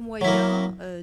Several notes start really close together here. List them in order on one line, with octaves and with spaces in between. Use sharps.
F#3 E4 A#3